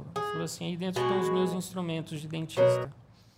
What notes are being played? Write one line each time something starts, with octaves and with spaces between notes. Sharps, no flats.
G#4
B2 G#3 F#4
B2 F#3 A#4